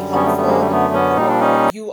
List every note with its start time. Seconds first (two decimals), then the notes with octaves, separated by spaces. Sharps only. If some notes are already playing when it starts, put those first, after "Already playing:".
Already playing: F#2 D3 G3
0.15 B3 C#4
0.26 A3 B3
0.37 A3 B3
0.48 G#3 A#3
0.60 G3 A3
0.71 A3 B3
0.94 B3 C#4
1.16 A#2 G3 D#4
1.28 D4
1.40 C#4 D#4